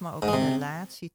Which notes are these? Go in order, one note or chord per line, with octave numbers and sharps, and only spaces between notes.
G#2
G#3
C3